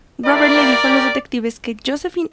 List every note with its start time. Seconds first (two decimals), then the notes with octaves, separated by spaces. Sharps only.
0.24 A3 E4 G4 A#4 D5
0.54 A#3 E4 G4
0.84 C#4 G4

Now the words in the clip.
Robert le dijo a los detectives que Josephine